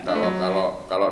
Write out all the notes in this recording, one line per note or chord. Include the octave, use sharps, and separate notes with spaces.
D4
A3
F#3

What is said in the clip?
kalau kalau kalau